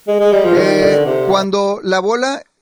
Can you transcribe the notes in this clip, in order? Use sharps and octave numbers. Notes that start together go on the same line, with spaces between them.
G#3
G#3
G3
F3
D#3
D3
C3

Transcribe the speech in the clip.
Eh, cuando la bola,